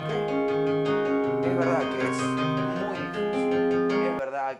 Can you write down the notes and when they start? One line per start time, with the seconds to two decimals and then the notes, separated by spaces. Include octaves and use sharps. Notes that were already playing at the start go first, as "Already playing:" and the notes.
Already playing: D#3 F4
0.09 G#3
0.28 C#4
0.48 D#3
0.67 D#3
0.85 G#3 D#4 F#4
1.05 C#4
1.24 C3
1.43 C3
1.61 D#3 A#4 C#5
1.80 F#3 C5 D#5
1.91 C5
1.99 C3 A#4 C#5
2.18 C3 C5 D#5
2.37 D#3 C5 D#5
2.57 F#3
2.76 F3
2.95 F3
3.14 G#3
3.33 C4
3.51 F3
3.71 F3
3.89 G#3 A#4 C#5